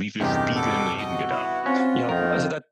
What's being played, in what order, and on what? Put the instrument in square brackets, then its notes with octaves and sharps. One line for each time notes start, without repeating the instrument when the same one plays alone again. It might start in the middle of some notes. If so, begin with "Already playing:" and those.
[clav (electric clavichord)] E2 G2 C3 [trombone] D#3 [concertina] G4
[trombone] B2 [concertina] A4 D6
[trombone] F#4 [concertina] D#5
[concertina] B3 E4
[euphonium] C4 [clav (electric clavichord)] C#4 [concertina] F4
[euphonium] F2 [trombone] D#3 [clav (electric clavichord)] A#4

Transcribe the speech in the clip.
wie vielen Spiegeln reden wir da? Ja, also der,